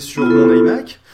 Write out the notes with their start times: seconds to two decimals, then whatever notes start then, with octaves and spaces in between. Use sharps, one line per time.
0.18 B3
0.22 F4
0.26 E4
0.30 A4